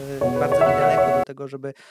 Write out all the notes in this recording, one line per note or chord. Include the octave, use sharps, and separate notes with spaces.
E2 B2 C#5
B4
C#5
E5
E2 B2 F#5
F#5
C#5